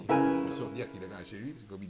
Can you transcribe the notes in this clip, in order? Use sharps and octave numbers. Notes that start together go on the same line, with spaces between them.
C#3 E4 A#4 B4 G#5